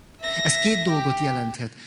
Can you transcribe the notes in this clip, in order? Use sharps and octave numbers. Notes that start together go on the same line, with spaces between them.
E5 A#6
G4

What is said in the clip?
Ez két dolgot jelenthet.